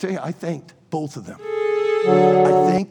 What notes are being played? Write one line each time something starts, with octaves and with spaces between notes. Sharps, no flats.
G#4 A4
D3 F#3